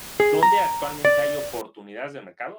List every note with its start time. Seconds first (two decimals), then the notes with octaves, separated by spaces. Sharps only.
0.20 G#4
0.43 A#5
1.05 D5